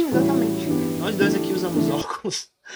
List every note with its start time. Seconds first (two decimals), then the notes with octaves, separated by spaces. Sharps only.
0.12 A2 E3 G3 C#4 F#4
0.66 G2 E3 B3 D4 G4
1.20 E3 A3 D4 G4
1.74 E3 A3 D4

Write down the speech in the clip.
Sim, exatamente. Nós dois aqui usamos óculos,